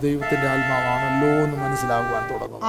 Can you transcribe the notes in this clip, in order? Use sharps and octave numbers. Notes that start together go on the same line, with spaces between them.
A4 E5 F5 A5
G4